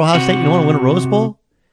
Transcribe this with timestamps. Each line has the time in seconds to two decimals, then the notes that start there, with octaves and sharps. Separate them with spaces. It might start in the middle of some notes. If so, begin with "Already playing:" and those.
0.15 C3 F#4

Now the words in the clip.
Ohio State. You don't want to win a Rose Bowl.